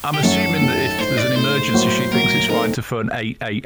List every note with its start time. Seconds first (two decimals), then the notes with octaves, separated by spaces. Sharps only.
0.14 G4
0.23 F#2 D#3 F#3 A3 A4
0.61 F#2 D#3 F#3 A3
0.99 A2 A3 D#4 C5
1.17 D5
1.36 A2 A3 D#4 C5
1.74 A2 F#3 A#3 F#4
2.12 A2 F#3 A#3 F#4 A#4
2.49 A#2 A3 C4 D#4 A4 A#4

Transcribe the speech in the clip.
I'm assuming that if there's an emergency, she thinks it's fine to phone eight eight